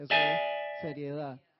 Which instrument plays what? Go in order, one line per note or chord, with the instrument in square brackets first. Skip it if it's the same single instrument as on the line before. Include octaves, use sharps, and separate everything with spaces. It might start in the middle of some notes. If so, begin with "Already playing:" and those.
[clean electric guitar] D5 E5 G#5